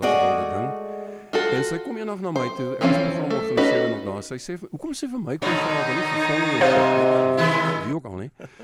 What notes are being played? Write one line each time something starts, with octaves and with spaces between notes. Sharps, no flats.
G#3 A3 F#4 G#4 D5
F4 F#4 A4
C5
E3 F3 C4 C#4 F5
A3
A3 C#4 D#4 F#4 B4
B2 D3 D#3 D#4 C#5
G#2 C3 C5 D#5 F5
D#3 G#3 E4